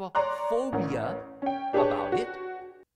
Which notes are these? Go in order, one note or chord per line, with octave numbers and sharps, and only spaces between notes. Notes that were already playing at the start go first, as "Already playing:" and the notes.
C#5 D5 A#5 C6 F#6
A1 C#4 A#4 F#5
C#4 G5
D4 G4 G#4 B4 C#5 A5
F#4